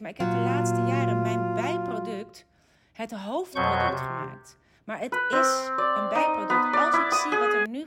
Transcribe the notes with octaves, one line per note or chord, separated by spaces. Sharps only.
A#2 F#3 F4
F2 B2 F#3 C#6 G6
C3
B4
C4
D5
D#4
B3
D5
E4
D#6
G#4